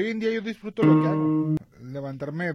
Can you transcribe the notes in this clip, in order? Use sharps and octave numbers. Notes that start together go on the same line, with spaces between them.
D#3